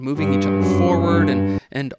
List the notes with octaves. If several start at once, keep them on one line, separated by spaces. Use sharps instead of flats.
G2
F#2
G2